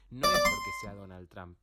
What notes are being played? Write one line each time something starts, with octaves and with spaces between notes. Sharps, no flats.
D5
D5
C6